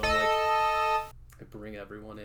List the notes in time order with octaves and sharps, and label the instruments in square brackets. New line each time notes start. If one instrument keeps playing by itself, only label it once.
[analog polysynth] A4 D#5 E6